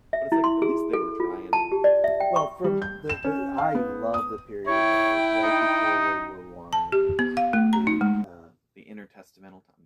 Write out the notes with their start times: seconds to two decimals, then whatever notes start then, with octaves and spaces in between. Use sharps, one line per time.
0.13 E5
0.32 E4
0.44 C6
0.62 G#4
0.93 A4
1.20 F4
1.53 A5
1.72 G4
1.84 D5
2.04 E5
2.20 G5
2.36 C#6
2.64 G3
2.82 G6
3.09 E7
3.24 C#4
3.58 F5
3.75 B3
4.14 D#6
4.67 E4 C#5 G5
5.43 D#4
6.73 A5
6.92 G4
7.19 B3
7.37 F5
7.53 A3
7.73 A#5
7.87 D#4
8.01 G#3